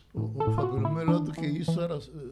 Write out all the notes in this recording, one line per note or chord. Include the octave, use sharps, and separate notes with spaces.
A2
A4
A2
F4
F#4
A2
E4
E3 D4
E3
E3